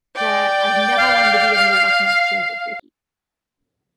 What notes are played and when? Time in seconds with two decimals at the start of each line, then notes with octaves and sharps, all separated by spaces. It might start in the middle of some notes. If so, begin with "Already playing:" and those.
0.15 D5 G5
0.97 F5